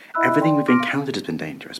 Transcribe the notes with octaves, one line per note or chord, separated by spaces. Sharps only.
E4 D#5 E5 B5 E6 F#6
D5 G5 C6
C6 D6 F6 A#6 D7
F5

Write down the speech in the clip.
Everything we've encountered has been dangerous.